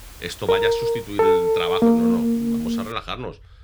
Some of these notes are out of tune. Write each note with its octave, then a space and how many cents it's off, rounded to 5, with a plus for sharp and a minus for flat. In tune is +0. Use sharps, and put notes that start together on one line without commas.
A#4 -10
A4 +20
A#3 -10